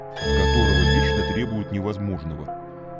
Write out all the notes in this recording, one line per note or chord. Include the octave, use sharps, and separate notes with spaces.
C#2 A4 A5 G#6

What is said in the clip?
от которого вечно требуют невозможного.